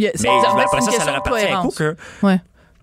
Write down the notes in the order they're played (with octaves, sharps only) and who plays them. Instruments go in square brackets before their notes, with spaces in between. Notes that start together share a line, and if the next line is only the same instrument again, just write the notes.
[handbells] D5 G5 B5 C6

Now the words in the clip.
Mais fait, après ça, ça leur appartient un coup que Ouais.